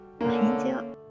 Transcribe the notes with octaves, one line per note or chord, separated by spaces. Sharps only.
D3 A#3 C#4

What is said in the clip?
お返事を、